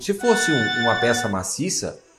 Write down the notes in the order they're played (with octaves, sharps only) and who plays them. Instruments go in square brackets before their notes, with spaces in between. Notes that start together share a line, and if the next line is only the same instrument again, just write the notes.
[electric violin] F#5 A6